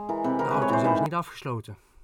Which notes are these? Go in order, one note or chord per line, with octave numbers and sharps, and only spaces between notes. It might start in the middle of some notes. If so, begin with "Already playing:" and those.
Already playing: G#3
E3 A#4
C3 B4
E3 A#4
G#3 B4
C#5
E3 C5
D#3 B4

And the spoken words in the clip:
De auto was immers niet afgesloten.